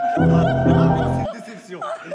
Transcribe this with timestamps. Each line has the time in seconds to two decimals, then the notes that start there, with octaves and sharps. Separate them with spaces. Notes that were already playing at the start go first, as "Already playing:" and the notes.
Already playing: F5
0.17 E2 C3 E3
0.41 F1 E5
0.65 E2 C3 E3
0.90 F1 G5